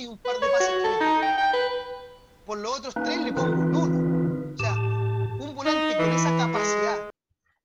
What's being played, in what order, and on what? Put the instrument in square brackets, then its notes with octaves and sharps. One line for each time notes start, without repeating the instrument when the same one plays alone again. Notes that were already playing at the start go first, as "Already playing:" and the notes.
[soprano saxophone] B4
C#5
F#4
A4
D#4
G5
G5
B4
[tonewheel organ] A#3 C#4 D#4 B4
D3 E3 C4 D#4 F4 B4
A2 G4 A5
[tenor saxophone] D#4
E3
G#3